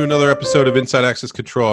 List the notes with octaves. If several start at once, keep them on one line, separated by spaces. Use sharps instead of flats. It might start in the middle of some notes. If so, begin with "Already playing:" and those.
Already playing: D5
D5
C5